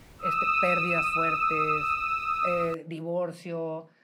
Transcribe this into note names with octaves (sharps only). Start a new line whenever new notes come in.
D#6 E6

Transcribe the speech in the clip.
este, pérdidas fuertes, eh, divorcio,